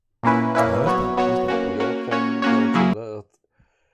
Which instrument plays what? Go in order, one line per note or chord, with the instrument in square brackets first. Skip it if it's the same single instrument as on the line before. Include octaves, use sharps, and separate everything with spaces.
[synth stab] A#2 A#3 C#4 E4 B4
A#2 A#3 C#4 E4 B4
F#3 B3 F#4 C#5
F#3 B3 F#4 C#5
A#3 C#4 F#4
A#3 C#4 F#4
A#3 C#4 F#4 C#5
A#3 C#4 F#4 C#5
C#3 F#3 A#3 E4 G#4